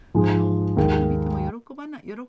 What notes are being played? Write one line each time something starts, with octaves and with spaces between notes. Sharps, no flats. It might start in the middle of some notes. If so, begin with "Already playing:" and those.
G#2 F3 G#3
D#2 D#3 G#3